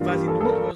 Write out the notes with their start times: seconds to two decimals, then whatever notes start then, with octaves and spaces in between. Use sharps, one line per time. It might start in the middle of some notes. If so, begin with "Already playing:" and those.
Already playing: G2 E3 A#3 F4
0.10 G4
0.28 A4
0.41 A4
0.45 A#4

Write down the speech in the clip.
quasi nur über